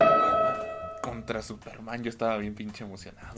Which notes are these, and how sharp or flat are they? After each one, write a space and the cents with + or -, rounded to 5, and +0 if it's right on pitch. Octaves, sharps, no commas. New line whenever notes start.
E5 -30